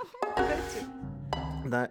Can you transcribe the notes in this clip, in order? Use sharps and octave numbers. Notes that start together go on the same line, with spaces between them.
G#4
E1 A#1 C#4 F#4 G#4 A#4
C4
A1 G2 C#3
C#2 D#3 C4 B5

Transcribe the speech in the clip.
Вече. Да,